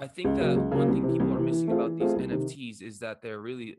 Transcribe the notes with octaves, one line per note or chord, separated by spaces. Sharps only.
C#2
C#3 F#3 A#3
C#2
C#3 F#3 A#3
C2
C3 E3
C2
C3 E3
E3
A3 C4 F4 G#4
E3
A3 C4 F4 G#4
C2
C3 D#3